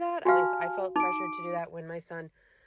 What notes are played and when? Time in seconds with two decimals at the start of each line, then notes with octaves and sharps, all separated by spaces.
0.25 F#4 G4 F5 G#5 A5 F6
0.96 D#4 D6 D7